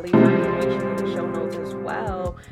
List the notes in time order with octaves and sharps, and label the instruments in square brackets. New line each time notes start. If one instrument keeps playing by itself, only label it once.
[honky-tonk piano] C3 F3 G3 G#3 C4